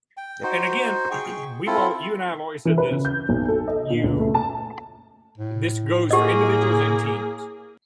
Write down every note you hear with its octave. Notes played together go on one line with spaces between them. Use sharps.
G5
D#4 F#4 C5
G#4 G5 C#6
C4 E4 F4 A4
E3
B4
C#3
G6
B1
A4
D#5
A#2
C#2
A3
A5
A2
A#3 G4 G#4 D#5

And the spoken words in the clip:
Yep. And again, we've all you and I have always said this. You this goes for individuals and teams.